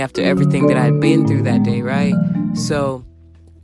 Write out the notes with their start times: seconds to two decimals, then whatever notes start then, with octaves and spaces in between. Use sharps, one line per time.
0.15 F#3 C#4 F#4
0.37 D3
0.60 A3 D4 A4 D5
0.81 D3
1.02 A3 C#4 E4
1.25 A2
1.47 G#3 B3
1.69 B2
1.91 F#3 A3
2.12 E3
2.35 A3 D4
2.57 B2